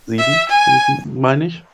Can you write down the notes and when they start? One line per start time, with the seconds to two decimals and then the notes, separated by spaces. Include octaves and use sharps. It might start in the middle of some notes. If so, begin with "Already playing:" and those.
0.18 E5
0.49 G#5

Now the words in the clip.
Sieben, wenn ich meine ich.